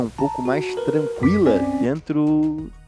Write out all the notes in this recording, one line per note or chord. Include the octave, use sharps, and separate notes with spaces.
A5 A#5
F#4
A#4 B4
F#2 D6 B6
C4 C#4 D5 G#5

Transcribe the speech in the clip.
um pouco mais tranquila dentro